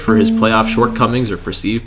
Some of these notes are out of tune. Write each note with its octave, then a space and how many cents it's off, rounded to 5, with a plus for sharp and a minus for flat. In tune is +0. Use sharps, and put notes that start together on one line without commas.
A3 +35